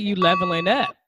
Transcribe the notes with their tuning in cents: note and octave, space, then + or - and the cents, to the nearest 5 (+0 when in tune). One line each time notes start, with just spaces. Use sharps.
C#6 +45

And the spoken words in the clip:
You leveling up.